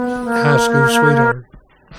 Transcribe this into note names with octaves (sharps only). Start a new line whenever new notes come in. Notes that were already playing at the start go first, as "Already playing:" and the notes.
Already playing: B3
A#3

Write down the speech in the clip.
high school sweetheart.